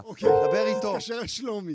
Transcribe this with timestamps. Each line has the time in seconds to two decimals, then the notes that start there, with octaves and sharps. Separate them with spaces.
0.24 A4 A#4 C5 F#5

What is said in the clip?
אוקיי. דבר איתו. תתקשר לשלומי.